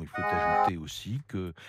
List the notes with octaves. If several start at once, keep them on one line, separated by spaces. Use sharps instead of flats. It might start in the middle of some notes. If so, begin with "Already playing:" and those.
D#5 F#5
G#3
G#5
D#5 F#5
C4